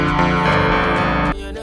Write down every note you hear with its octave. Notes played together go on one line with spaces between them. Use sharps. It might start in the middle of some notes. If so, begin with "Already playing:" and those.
Already playing: F2 D3
F2
G1
G1
G1